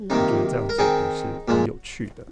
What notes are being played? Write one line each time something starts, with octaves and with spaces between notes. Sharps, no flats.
C3 D#3 A#3 D#4
A#4
D#3 C4 D#4 G#4
A#2 F3 G#3